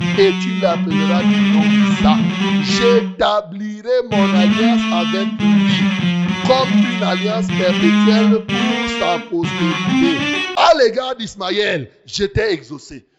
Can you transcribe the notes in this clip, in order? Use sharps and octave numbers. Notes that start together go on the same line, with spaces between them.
F3
F#3
G3
G#3
G#3
G3
G#3
G#3
G#3
G3
F#3
G#3
A3
F3
F#3
G3
G3
F#3
G3
G#3
G3
G#3
A3
A#3
A3
G#3
G3
F#3
G3
F#3
F3
F#3
F#3
F#3
G#3
F#3
F3
F#3
G3
G#3
G3
A3
A#3
F#3
F3
F#3
C4
C#4
D4
F#4